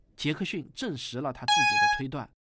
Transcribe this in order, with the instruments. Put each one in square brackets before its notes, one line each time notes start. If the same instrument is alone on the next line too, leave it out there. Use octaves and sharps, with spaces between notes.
[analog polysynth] G#5